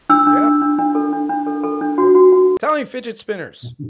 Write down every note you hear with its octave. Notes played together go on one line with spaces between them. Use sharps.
D4 E6
D4
D4
D4
D4
A4
D4
D4
A4
A4
D4
F#4
F#4
F#4